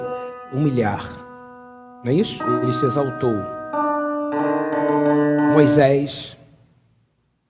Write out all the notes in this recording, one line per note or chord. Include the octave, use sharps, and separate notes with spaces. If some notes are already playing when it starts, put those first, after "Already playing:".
Already playing: B3
D#4
D4
D3
D#3
D3
D3
D3
D3